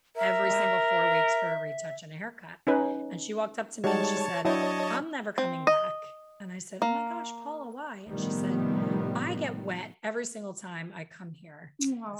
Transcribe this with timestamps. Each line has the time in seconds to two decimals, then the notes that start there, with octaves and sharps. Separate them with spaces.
0.16 A#4 E5
2.67 C#4 D#4 B4
3.84 G3 G#3 D#4 F#4 C#5 A5
4.45 F#3 D4 E4 C#5 D#5 G5 A5
5.38 C4
5.67 D#5
6.82 A#3
8.08 A2 C3 D#3 F3 G3 B3